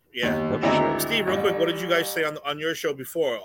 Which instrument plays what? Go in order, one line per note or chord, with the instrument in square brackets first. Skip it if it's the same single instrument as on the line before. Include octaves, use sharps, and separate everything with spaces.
[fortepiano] D#2
G#1 D2 E4 D5 A#5
A1 G3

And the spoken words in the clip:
Yeah. Oh shit. Steve, real quick, what did you guys say on on your show before?